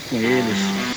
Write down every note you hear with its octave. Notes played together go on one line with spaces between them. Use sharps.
G2
G2
B2